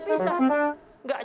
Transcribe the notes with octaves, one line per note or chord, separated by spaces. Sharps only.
D#4
F#3
F4
C4
D4